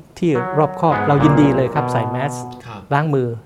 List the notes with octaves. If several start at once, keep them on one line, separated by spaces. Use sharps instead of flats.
F#3
G#2 G#3 B3
B1 A#2 A#3
B2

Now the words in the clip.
ที่รอบคอบเรายินดีเลยครับใส่แมสครับล้างมือ